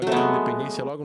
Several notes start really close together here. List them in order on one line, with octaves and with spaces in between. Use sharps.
F#3 A3 B3 G#3